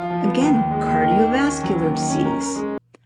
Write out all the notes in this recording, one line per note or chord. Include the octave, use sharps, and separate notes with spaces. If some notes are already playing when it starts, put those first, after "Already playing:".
Already playing: F3 F4
F3
B3
D#2
D#2
G#3
D#2
D#3
A#3
C#4
C#4
F#3
D#2
D#3
C#4
A#4
A#4
G#3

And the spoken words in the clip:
again, cardiovascular disease.